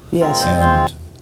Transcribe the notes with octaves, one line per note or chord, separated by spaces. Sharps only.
G#3 C4 F4 A#4
C5
C5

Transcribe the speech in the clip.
Yes. And